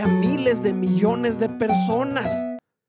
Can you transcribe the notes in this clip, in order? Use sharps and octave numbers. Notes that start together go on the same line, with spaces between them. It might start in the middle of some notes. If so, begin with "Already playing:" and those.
F#3 A4
B2
B2
B3
F#3
B2
B2
B3
F#3 G5
B2
B2
E5
B3